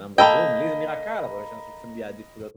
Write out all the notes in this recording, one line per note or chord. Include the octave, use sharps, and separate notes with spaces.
A#3 A4 D#5 G5 A#5 B5